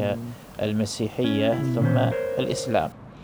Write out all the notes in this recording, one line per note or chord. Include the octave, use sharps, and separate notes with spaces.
C#4
E4
A#2 C#4 C5
A#4 C5 C#5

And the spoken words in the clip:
مم. المسيحية ثم الإسلام